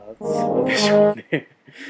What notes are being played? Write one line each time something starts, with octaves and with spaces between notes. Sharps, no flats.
G2 D#3 G#3 A#3
C4
G#2 D#3 G#3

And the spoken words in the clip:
そうでしょうね。